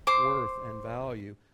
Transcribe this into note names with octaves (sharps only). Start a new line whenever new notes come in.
C5 C6 D6